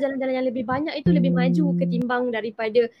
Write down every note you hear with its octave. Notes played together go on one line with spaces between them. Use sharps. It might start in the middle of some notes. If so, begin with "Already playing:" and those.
F3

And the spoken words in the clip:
jalan-jalan yang lebih banyak itu lebih maju ketimbang daripada